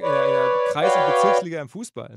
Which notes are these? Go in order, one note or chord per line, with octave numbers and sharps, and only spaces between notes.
B4 C#5 D5
F#4 B4 C#5 D5 F5 G5